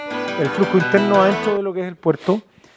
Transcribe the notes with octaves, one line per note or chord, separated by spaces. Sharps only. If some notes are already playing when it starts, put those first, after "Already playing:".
Already playing: D4
A2 B3 B4
G3
G2 B3 B4
G3
B2
E4
E2 B3 B4
A3